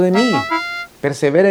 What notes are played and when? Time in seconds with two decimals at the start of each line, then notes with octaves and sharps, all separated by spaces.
0.14 A#3 E5
0.33 C#4
0.50 E4 F5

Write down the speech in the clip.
de mí, persevera